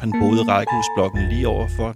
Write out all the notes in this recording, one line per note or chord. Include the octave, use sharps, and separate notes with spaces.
A#3 A5
A4 G#5 A#5 B5 A6
G1 E2 F4 A6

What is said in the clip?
Han boede i rækkehusblokken lige overfor.